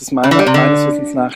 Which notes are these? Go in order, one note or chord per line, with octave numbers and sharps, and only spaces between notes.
C#3
E3
G3
C3
D3